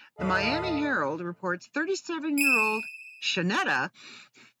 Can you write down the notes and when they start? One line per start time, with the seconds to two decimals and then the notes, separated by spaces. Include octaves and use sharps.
0.19 D#2 A2 A4 D#5 F5 B5
2.38 D#7 E7